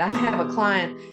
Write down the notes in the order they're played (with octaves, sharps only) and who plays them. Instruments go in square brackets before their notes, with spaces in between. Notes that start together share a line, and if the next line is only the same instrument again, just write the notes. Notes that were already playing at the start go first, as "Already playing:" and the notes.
[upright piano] B2 [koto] E3 G#3 G4